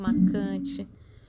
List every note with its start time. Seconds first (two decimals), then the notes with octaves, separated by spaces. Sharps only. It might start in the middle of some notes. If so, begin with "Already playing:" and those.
0.07 A#3
0.12 D4
0.17 F#3
0.22 C#4